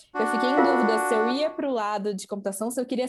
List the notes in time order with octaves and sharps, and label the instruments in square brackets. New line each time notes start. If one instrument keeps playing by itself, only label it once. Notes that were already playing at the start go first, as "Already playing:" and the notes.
[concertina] D4 F#4
[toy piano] F4 A#4 F5